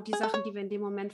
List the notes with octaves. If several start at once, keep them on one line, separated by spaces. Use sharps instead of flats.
G#4
A4
C#5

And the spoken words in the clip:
die Sachen, die wir in dem Moment